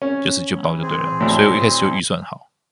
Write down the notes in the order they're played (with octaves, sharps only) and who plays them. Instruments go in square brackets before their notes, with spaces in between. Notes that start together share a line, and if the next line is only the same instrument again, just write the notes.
[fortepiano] C#4
[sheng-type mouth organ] C4 G#4
[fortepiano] D2 A2